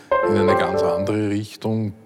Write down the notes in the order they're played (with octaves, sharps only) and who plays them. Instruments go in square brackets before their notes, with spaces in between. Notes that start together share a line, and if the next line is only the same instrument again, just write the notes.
[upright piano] C5
F4 A4
A4
G4 C5
A4 D5
D5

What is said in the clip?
in eine ganz andere Richtung.